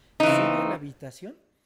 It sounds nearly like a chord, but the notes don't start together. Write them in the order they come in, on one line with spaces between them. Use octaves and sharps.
D#4 E3 C#3 C4